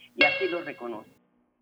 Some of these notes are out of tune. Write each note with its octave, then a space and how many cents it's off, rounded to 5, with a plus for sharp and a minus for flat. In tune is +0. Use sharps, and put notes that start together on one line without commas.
C#5 -30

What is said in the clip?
y así lo reconoce.